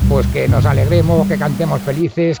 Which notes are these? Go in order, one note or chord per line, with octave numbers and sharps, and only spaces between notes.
C#2 A#2 G3
G1 E2 G#2 C#3
G3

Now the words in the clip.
pues que nos alegremos, que cantemos felices,